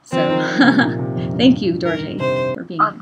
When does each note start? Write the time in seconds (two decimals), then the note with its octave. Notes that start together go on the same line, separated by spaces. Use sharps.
0.12 F3 C4
0.29 D#3
0.46 D#3
0.63 C3
0.81 A#2
0.99 C3
1.16 F2
1.33 G2
1.50 G2
1.85 D#3 A#4
2.20 C3 C5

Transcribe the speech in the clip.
So thank you, Dorje, for being oh, here.